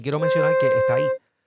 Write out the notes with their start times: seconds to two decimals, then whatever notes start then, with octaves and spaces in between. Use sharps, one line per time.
0.21 C5